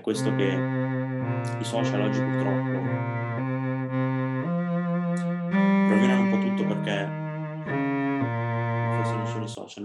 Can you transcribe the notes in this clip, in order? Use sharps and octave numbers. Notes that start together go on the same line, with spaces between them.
C3
A#2
C3
A#2
C3
C3
F3
G3
D#3
C#3
A#2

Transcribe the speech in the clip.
questo che i social oggi purtroppo rovinano un po' tutto perché, ma forse non sono i social,